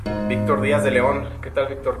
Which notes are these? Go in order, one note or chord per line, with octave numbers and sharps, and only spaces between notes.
G#2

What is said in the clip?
Víctor Díaz de León. ¿Qué tal Víctor?